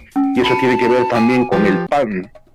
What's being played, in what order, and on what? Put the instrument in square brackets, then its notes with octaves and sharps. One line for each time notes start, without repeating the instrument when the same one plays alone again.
[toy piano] C#4
[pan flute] A5 [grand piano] B5 C#7 D#7
[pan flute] G#5 [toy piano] D6
[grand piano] F3 G4 [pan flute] B4